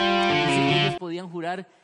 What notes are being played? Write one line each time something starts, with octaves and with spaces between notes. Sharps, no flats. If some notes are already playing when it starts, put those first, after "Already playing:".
Already playing: G3 F4
D3
C#3
D3